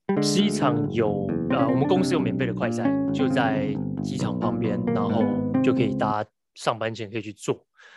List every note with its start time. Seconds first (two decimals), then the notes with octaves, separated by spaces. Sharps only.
0.09 G3
0.17 D3 G#3
0.39 D2
0.62 D3
0.84 F#1
1.06 F#1
1.29 E2
1.50 C3 C4
1.59 C#4
1.69 C4
1.74 F#1
1.85 D4
1.96 C3
2.19 B1
2.41 B1
2.63 A#2
2.85 G#1 C#4
3.08 G#1
3.19 C4
3.30 C#3
3.53 G1
3.75 G1
3.97 G1
4.20 B1
4.42 A#2
4.64 B1
4.87 G#1 A#3
5.10 G#2
5.21 B3
5.32 G#1
5.54 C3 C4
5.76 C#2